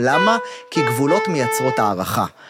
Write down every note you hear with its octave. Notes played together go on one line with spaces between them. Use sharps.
B4
A4
A4
A4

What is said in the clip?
למה? כי גבולות מייצרות הערכה.